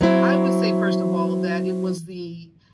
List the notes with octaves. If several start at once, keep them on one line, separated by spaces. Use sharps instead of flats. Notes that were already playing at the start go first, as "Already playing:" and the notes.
F#3 C4 E4